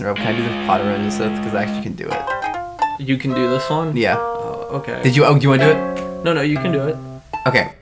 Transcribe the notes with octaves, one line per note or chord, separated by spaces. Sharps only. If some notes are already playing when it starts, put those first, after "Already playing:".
G#3 F4
C#3 F#3 F#4 G#4
G3 C5
D#4 G#4 G5
F4
D4 A5
C5 E5
A#3
F#3 C#4 E4 C5 C#5 E5
C3
A5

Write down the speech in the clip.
in a row. Can I do the plot of Revenge of the Sith because I actually can do it? you can do this one. Yeah. Oh, okay. Did you? Oh, do you want to do it? No, no, you can do it. Okay.